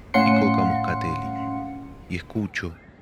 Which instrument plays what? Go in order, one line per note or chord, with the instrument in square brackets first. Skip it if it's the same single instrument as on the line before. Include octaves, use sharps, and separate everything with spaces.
[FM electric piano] A2 C#4 F5 F#5 C6 C#7